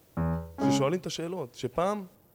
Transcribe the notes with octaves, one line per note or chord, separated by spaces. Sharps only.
E2
C#3 G#3 C#4